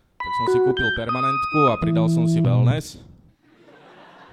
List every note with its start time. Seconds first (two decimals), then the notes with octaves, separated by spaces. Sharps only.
0.20 B5
0.48 F#4
0.77 G6
1.09 D#6
1.82 E3
2.45 B2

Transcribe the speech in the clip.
tak som si kúpil permanentku a pridal som si wellness.